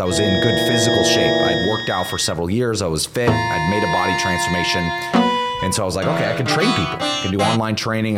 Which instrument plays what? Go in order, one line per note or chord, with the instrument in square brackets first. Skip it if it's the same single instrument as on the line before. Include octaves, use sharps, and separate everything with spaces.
[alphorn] A#2 [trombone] E3 [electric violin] G#6 A#6
[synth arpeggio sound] E2 A2 A3 [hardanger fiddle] F4 A#5
[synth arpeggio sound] F#3 A#3 B3 [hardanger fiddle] B4
[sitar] E2
D3 E3 G4
E3 B3 F#4
C4 D4
E3 G#3 C4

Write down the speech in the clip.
I was in good physical shape. I'd worked out for several years, I was fit, I'd made a body transformation. And so I was like, okay, I can train people, I can do online training,